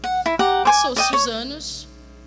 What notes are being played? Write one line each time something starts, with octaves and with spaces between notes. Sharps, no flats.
F#5
E4
G4 F#5 A#5
G#5 D6
D5 D#5 G5
C#5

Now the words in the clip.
Passou-se os anos